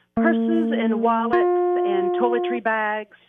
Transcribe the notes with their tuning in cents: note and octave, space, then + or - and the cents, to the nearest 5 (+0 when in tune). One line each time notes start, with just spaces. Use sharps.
A#3 -40
F4 +30